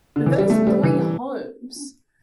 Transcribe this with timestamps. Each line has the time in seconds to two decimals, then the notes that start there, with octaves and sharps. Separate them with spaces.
0.16 D3
0.26 E3
0.38 G3
0.50 A3
0.67 G3
0.83 E3